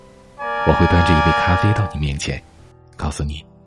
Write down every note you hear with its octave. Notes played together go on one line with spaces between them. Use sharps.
A#3 A#4 D5 G#5